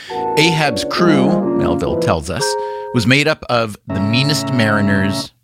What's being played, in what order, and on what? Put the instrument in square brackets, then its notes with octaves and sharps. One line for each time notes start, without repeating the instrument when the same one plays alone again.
[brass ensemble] A1 E2 F#4 A#4 F#5 A5
C#2 B3 D4 C#5
G3 G#3 A#3 C4 D#4 F4
C#3 A#3 D4 F4
E3 F3 A3 B3 D#4 B4
[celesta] G#4 C5 A#5 G6
[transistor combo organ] A2 C#3 C#4 E5 A#5